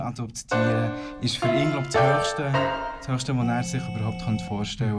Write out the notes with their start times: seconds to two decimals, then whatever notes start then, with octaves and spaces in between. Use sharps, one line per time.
0.51 D4 C5 F#5
1.42 E4 F4
1.94 A4 D5 G5
2.54 F#2 C5 A#5 F6
3.42 F3 F#5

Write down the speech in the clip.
adoptieren, ist für ihn, glaube ich, das Höchste, das Höchste, was er sich überhaupt vorstellen